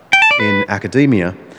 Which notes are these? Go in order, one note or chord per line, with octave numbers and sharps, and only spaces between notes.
G5
A5
D5
B4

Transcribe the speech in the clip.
in academia,